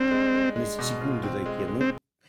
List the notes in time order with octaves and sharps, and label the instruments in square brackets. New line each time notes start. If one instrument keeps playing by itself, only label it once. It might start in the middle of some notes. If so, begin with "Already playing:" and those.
Already playing: [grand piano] G3 D4 [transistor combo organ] C4
[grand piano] G#3
G#3
G#3
B2
F4
C4
G#3
G#3
[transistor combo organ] C4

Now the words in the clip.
На секунды такие. Ну,